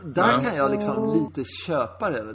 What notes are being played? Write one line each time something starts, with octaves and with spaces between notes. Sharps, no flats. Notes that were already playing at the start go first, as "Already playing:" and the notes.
C#3
G#3
A3